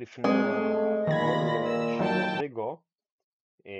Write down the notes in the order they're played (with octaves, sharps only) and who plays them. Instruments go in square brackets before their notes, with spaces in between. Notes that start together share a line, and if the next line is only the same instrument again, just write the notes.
[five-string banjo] G#3 [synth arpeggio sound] C4
[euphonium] A3
[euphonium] A#2 [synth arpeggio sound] D#3 G#6 [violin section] B5 A#6
[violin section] E6
[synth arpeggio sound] D#3 F#3 [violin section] G5 A5